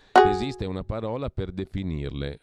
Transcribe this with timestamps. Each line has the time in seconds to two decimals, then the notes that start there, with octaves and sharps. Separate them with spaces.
0.16 F#4 G#4